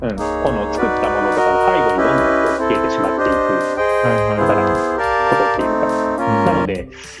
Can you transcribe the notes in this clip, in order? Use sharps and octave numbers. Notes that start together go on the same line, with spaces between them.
A#3 D#4 G#4 C#5
D#4 F#4 B4 D5
F#4 A#4 D#5
C#4 E4 G4 B4 D#5
C4 E4 A4
D4 G4 C5 D#5
G#4 C5 D#5 G5
B3 E4 G#4 C5
G4 A#4 D5 F5 A5
A3 C4 D#4
A#3 C#4 F4 A#4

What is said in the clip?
うん、この作ったものとかの背後にどんどんこう消えてしまっていく。ことっていうか、うん。なので